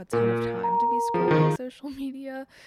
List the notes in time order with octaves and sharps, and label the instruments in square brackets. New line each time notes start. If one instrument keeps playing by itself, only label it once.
[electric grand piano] A#2 [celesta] A#4
[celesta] A#4
A#5
A#4
[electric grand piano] F3 [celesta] G#4
[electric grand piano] F3
D#3
[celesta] G#4